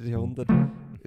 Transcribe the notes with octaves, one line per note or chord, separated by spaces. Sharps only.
F#2
C#3 F3 A3